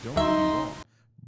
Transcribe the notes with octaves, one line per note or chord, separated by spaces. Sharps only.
D2 F#3 D#4 E5 C6